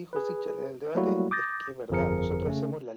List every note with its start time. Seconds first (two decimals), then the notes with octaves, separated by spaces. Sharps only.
0.13 G#4 B4
0.95 F#3 G3 A3 A#3 E4 F#4
1.31 D6 D#6 G6 A6 A#6
1.90 G1 F2 F3 G#4 A#4 C#7
2.47 C#3 A3 C#4